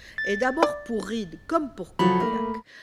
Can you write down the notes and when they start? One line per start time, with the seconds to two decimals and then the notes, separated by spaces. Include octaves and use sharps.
0.18 A6
0.63 D5
1.99 C#3 F3 F#3 A4 B5
2.20 A3 A#3 A#4